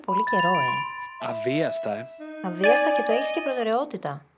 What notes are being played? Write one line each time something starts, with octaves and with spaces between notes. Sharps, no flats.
B5
A6
F7
D7
C6
E5
D#4
D5 G#5
D#5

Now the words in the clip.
πολύ καιρό, ε. Αβίαστα, ε. Αβίαστα και το έχεις και προτεραιότητα.